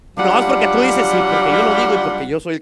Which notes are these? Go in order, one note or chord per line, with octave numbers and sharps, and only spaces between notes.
F#3 G3 D4 F4 F5 F#5